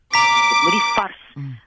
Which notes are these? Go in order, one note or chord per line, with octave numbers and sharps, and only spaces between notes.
A#5 D6 B6